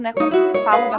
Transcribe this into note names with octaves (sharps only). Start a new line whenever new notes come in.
D#4 C#5
E4 F#4
C#5
G#4 A#4 B4 F5